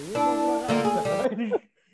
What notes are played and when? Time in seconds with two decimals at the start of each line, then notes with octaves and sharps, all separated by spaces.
0.15 D4 E4
0.68 D3 A#3 F4
0.85 G#4
1.05 G3